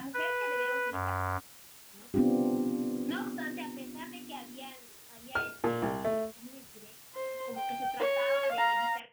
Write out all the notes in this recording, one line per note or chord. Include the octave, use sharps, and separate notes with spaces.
B4
F#2
B3 C4 D4 F4 G4
F6
A#2
C2
A3
C5
G5
C#5
F5 A#5